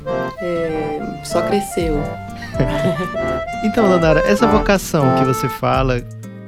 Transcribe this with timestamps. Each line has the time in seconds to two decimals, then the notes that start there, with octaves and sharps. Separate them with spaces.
0.06 C3 F3 A#3 C5
0.37 E5
0.63 A5
0.68 A2 E3 G3 G5
0.99 F5
1.30 A#2 F3 A3 E5
1.50 G5
1.71 F5
1.92 A2 E3 G3
2.54 C3 G3 D4 E5
2.74 E5
2.95 D5
3.15 D2 C3 F3 E5
3.47 F5
3.77 A#2 G3 C4 E5
4.08 C5
4.39 D2 D3 G3 D4 A4
5.01 C3 F3 C4 A4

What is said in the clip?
é, só cresceu. então, Danara, essa vocação que você fala,